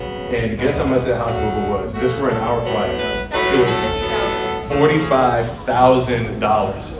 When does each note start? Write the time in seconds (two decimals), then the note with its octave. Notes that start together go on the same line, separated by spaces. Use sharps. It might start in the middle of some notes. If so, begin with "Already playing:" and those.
Already playing: C#3 F#3 B3
0.57 C#3 G#3 B3
0.92 F#4
1.26 C#3 F#3 A3 F#4
1.94 C#3 F3 A3 F#4
2.29 A4
2.64 A2 F#3 B3
2.98 B4
3.32 A2 F#3 A3 B4
3.67 A4
4.02 A2 F#3 B3
4.70 C#3 F3 A3
5.04 G#4